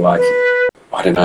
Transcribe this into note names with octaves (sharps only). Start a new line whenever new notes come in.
B4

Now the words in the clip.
Like, I don't know.